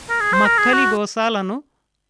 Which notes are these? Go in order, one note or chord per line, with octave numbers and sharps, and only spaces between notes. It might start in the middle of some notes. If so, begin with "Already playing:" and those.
A#4
G#4
C5
A#4
G#4
F#4